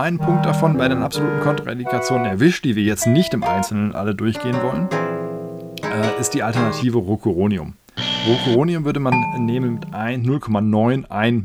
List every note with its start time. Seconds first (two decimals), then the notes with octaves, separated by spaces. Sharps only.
0.19 D#3 G3
0.73 E2 A#2 E3 C4
1.13 D3 G3 D4 G#4 A#4
1.84 F#4 B4 E5 F#5
3.02 E4
3.42 F4 G4 A#4
4.35 D4
4.53 F#3 C4
4.91 A#2 E3 F3 C4 G#4
5.83 G#3 D#4 E4
6.03 A#4 B4 D5 E5 F#5
6.54 A#2 D#3 G#3 G4 C5 G#5
7.98 B1 D4
9.12 D#3 F#3 G#3 A5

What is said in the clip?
einen Punkt davon bei den absoluten Kontraindikationen erwischt, die wir jetzt nicht im Einzelnen alle durchgehen wollen, äh, ist die Alternative Rocuronium. Rocuronium würde man nehmen mit 0,91